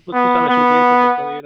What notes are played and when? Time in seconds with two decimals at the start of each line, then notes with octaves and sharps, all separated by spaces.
0.13 B3
0.49 B3